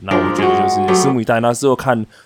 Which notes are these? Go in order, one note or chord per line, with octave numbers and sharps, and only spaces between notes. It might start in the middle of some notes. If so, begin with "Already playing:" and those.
F3 G#3 D4 A#4
G#3 F#4
F#3 A3 B3 G4